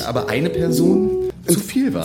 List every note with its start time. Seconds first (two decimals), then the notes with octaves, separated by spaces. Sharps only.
0.17 G#4
0.30 B4
0.43 B4
0.55 F#4
0.68 B3
0.77 C#4
0.86 E4
0.94 F#4